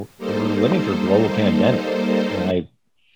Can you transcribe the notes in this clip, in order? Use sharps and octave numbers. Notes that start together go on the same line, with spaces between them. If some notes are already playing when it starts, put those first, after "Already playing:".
G3 A#3 D#4 A4 C5